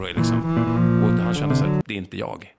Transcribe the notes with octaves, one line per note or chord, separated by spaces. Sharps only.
A#2 E3
E3
A#2
A#2
F3
D3
C3
F#3